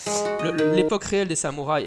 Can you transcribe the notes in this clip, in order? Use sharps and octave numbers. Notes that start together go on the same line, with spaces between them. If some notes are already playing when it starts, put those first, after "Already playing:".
G#3
F#4
D#5
D#3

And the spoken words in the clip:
l'époque réelle des samouraïs.